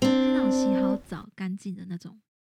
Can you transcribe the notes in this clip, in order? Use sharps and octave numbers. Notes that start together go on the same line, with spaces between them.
C4 D4